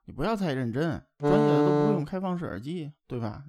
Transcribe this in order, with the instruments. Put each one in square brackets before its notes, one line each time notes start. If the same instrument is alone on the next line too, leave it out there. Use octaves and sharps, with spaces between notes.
[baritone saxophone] D3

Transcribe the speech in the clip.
你不要太认真，专业的都不会用开放式耳机，对吧？